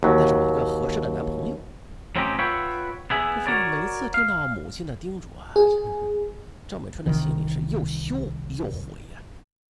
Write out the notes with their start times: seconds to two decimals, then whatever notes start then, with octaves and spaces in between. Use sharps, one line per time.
0.03 D#2 F#3
2.16 A2 F#3 C4 C#4 D#4 G4
2.39 F4 B4 C#5 E5 F#5 G5
3.10 B3 E4 G#4 E5
3.47 F#4 A#4 C#5 D5
4.14 F5
5.56 G#4
7.06 C2 D#3 E3